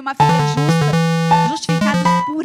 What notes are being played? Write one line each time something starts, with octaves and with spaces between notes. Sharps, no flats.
D3 A5
E3
D3
D3
E3
D3
E3
A5
E3
G#3
F3
F3 B5